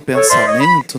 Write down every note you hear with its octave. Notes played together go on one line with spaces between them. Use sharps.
A4 C#5
A#4 C5 D5 E5 A5 C6
C#5 D#5
B5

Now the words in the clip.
pensamento,